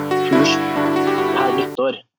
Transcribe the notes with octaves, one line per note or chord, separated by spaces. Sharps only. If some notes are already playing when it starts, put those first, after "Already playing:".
Already playing: G2 D3
F#4
G2 D3 E4
G2 D3 D4
E4
F#4
G4
G2 D3 F#4
E4
G4
F#4
D3